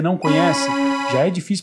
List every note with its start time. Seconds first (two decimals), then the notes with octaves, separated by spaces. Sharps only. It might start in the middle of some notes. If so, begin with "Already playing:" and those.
0.22 C#4 B5 D#7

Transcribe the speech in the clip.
não conhece, já é difícil